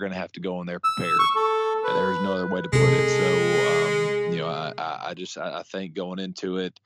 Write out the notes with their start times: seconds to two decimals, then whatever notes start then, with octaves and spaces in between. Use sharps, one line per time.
0.84 E6
1.19 C#6
1.36 A4
1.84 B4
2.73 C3 G#3 A4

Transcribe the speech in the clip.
gonna have to go in there prepared. And there's no other way to put it. So um, you know i i just i think going into it